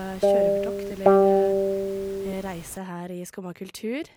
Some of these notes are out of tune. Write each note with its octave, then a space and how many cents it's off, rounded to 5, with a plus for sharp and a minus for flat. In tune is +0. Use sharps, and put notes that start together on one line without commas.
G3 +30
G3 -5